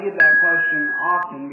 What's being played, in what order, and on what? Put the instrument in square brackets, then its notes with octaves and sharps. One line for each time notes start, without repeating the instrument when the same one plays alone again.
[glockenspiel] G#6